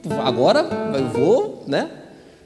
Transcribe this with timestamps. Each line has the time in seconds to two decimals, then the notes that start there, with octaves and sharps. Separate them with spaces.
0.10 A3
0.27 F#4
0.54 G#4
0.71 A3
0.98 D#3
1.15 A#4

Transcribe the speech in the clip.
agora eu vou, né?